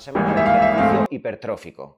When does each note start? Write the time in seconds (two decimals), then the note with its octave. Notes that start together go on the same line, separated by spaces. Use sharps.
0.15 G#1 G#2 E3 G3 A#3
0.37 E5
0.46 F5
0.62 E5
0.77 G#2 E3 A3 C4 F5